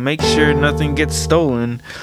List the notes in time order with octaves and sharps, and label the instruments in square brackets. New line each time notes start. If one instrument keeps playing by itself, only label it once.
[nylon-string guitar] D#2 A4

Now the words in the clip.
Make sure nothing gets stolen.